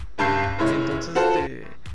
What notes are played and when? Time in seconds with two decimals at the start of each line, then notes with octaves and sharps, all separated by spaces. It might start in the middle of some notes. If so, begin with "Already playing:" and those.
0.18 F#1 G2 A5 G6 C7
0.58 F1 G#3 E4 C#5
1.15 F4 F#4 A4 C5